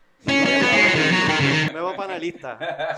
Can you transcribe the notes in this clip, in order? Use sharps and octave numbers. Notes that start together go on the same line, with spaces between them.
C#4
C#4
B3
G#3
F#3
D#3
F#3
D#3
C#3
D#3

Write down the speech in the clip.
Nunca había estado aquí. Nuevo panelista.